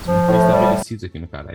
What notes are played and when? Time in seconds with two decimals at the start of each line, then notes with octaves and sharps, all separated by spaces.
0.06 F3
0.28 A2
0.51 G3